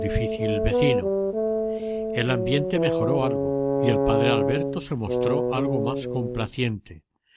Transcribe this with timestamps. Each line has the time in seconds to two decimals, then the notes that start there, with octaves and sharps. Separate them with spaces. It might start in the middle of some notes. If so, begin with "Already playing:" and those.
Already playing: A3
0.39 A3
0.70 B3
1.02 G3
1.33 A3
1.80 A3
2.27 F#3
2.73 E3
3.20 C#3
5.08 B2
5.55 C#3
6.02 B2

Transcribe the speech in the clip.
difícil vecino. El ambiente mejoró algo, y el padre Alberto se mostró algo más complaciente.